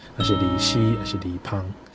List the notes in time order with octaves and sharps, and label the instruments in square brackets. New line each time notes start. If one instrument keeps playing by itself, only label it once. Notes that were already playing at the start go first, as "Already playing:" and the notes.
[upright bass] A1 [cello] G3 D#4 [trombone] C#4 [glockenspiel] E6 G7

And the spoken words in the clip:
还是离细，还是离胖？